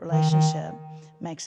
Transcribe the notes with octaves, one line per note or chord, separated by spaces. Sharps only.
D#3
D#3